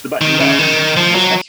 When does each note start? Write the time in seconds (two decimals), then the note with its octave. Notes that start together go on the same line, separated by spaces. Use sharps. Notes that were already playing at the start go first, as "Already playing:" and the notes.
0.21 D#3
0.40 C#3
0.59 D#3
0.97 F3
1.15 F#3